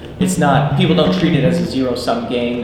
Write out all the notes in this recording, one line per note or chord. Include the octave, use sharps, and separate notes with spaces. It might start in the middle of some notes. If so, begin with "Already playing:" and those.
F#3
F3
D3
C#3
F3
F#3
F3
D3
F3